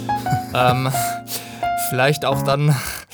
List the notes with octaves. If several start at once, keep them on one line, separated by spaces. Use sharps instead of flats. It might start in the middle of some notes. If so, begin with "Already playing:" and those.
Already playing: A#2 G#3 C4
G#5
F#5
F#5
F5
F5
C#3 G#3